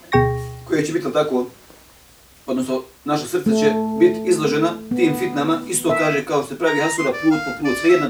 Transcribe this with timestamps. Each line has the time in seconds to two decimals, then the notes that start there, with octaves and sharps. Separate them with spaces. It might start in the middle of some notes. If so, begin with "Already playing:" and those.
0.12 D2 B2 G#4 G5 C#6 A#6
3.46 A3
4.91 B3
5.89 E5
6.66 A#5
6.98 C6
7.13 D5
7.31 F5
7.65 D5
7.89 E5